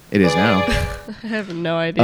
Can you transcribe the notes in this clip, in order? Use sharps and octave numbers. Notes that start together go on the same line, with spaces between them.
G#4 B4 D5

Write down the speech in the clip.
It is now. I have no idea.